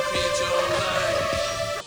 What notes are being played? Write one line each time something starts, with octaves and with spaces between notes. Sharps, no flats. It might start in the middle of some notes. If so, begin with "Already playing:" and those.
Already playing: C5 D5
C#5 D#5
D5 E5
D5 E5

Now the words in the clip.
create your own lane.